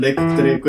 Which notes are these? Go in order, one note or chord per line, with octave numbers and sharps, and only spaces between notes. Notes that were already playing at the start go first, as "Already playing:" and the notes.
E3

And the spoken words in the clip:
deck, který jako